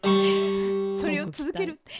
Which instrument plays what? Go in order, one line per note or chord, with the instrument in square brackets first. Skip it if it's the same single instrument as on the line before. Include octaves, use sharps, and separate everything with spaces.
[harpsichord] G3 A5 C#6